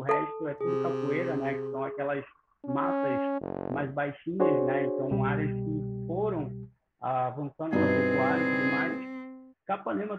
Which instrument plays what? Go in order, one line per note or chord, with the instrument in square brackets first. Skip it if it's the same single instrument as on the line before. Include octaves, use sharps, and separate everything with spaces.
[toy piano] A4 A5
[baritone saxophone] C3 [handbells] G#4
[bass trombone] C#4
F#1
[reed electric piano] D4 F#4 G#4 C5 C#5
C2 B2 G3 G4
[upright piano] G2 B2 D#4 [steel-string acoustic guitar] D#3 E3 G3 [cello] C4 [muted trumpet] G#4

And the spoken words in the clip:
resto é tudo capoeira, né? Que são aquelas matas mais baixinhas, né? Então, áreas que foram ah, avançando com a pecuária e tudo mais. Capanema